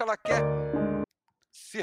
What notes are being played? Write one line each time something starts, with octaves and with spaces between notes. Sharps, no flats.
D#5
D2 A#4 D5
D3 G#3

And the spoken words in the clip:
ela quer se